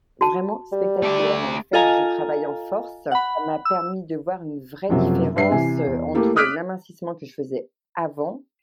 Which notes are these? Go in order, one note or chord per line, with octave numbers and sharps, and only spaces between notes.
F#4 A5
G3
A3 D5
F4 A4 D#5 F5 G#5 A#5
F#5 B5
E6
F#1 F#2 C3 F3 F#3
G2 B4 E5 C7
C3 E3 E4 G#5
E2
A3 A#3 E4 G4 A4
D6 D#6 F6 F#6 B6 D7